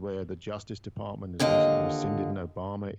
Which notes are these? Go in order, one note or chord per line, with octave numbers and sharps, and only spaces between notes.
D#2 D3 F4 D#5